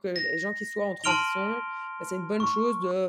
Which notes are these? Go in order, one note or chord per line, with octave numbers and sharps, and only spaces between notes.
A#6
A5 C6 F6 D7 F7 G7
C#6